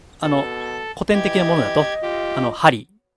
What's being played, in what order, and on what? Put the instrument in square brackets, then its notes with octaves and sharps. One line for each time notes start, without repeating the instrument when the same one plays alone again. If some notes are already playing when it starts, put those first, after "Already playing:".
[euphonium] B2 [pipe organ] A4
[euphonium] E3 [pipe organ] G4 G#6 [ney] D#5
[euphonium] F4 [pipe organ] G4